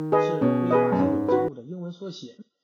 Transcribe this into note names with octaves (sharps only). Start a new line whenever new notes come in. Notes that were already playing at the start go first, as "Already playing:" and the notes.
Already playing: D#3
G#4 B4 D#5
B2 C#4
G#4 B4 D#5
F#2
G#2 C#4
F#4 B4